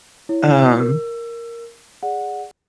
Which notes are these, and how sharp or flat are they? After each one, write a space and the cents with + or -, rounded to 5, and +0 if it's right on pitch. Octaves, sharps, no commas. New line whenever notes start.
E4 +0 C#5 +0
A#4 +0 E6 +25
G#4 -10 D5 +0 F#5 -15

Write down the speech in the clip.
um,